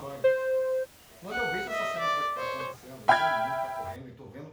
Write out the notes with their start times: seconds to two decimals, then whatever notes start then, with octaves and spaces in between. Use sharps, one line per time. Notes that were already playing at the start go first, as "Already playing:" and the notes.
0.24 C5
1.31 F#5
1.69 D#5 E5
1.99 D5
2.37 C5 C#5
3.08 E5 G5 B5 F6 G#6